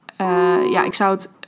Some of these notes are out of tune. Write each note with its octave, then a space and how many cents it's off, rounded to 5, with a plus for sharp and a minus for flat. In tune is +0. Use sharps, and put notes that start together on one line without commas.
F#4 -5 C6 -40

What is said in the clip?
uh, ja, ik zou het